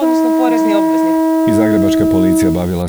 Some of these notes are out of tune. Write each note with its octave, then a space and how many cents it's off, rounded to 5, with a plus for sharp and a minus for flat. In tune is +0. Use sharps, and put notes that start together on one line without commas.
E4 -45